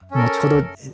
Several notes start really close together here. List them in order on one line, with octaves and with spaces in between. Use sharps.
C#4 A4 A#4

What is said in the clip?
後ほど